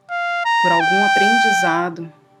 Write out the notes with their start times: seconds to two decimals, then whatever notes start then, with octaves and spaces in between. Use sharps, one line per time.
0.11 F5
0.45 A#5
0.80 G5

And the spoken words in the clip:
por algum aprendizado